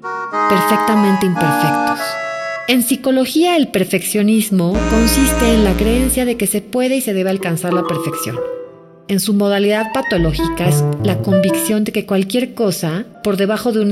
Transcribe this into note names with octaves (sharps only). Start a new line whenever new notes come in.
F#4 A#4
G#3 D#4 G#4 D#5
C#5 G#5 B5
A#3 D4 G#5
C#5 E5
A#1 D#4
F#4
D#4 E4 B4 C#6 D#6
C6 D6
A#4
F4 B4 C5
A5
A#5
A#6
G1
E4
D3
A2
A#2
D5
E4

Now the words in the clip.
perfectamente imperfectos. En psicología el perfeccionismo consiste en la creencia de que se puede y se debe alcanzar la perfección en su modalidad patológica es la convicción de que cualquier cosa por debajo de un